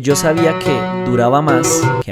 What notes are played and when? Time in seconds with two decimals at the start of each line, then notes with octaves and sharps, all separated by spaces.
0.10 F#3
0.37 F#3
0.66 F#3
1.48 E3
1.64 F#3
1.70 E3
1.82 C3